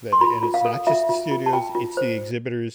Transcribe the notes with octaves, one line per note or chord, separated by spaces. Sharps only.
C6
F4 B5
F4
F5
A4
F4 E5
F4
F4
A5
F4 G5
F4
C5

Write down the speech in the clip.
That and it's not just the studios; it's the exhibitors.